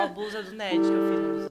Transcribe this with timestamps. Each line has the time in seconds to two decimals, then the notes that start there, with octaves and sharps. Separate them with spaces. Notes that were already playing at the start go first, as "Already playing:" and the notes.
0.71 G3 E4 A4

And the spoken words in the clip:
a blusa do Ned, que eu fiz uma blusa